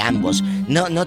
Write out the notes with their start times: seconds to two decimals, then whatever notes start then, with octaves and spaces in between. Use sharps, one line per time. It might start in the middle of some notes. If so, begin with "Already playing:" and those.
0.10 C4
0.15 G#3
0.21 C4
0.26 D4
0.32 G3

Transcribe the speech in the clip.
ambos. No, no